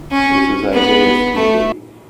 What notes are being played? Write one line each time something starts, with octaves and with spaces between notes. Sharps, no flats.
C#4
B3
A3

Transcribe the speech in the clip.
This is Isaiah speaking.